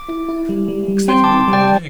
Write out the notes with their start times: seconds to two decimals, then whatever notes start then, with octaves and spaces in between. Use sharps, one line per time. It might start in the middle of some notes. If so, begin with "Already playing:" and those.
Already playing: D6
0.09 E4
0.29 E4
0.49 G3
0.68 G3
0.88 G3
1.08 C4 G5 C6
1.24 A5 D6
1.28 C4
1.48 G3
1.53 D5 G5